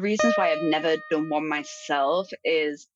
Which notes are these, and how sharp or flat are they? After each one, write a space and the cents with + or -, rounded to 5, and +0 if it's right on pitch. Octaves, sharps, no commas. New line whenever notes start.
D#5 -30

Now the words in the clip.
reasons why I've never done one myself is